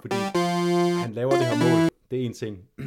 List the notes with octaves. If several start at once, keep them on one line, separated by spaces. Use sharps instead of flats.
G3 G4
F3 F4
F4
E4
D4
E3 E4